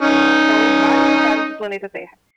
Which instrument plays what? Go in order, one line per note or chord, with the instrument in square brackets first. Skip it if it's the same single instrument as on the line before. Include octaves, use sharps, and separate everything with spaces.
[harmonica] C#4 D#4